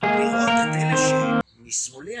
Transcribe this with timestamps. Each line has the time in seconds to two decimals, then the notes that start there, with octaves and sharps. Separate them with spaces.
0.03 G#3 A#3 G#4
0.33 A#3
0.47 A#3 A#4
0.62 D#3
0.92 D#3 C4 C5
1.21 A#3